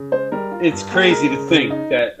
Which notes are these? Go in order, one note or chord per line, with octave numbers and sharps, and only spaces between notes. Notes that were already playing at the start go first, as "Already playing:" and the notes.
Already playing: C#3
G#3 C5
G3 A#4
F4
G2
A#3 G4
G#4
G#3 A#4
C#3
C#3
D#4